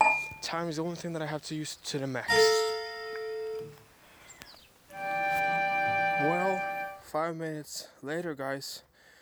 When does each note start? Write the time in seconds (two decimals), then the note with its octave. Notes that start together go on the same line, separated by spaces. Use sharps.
0.01 A5
2.28 A4 F5 A#5
4.93 D5 G5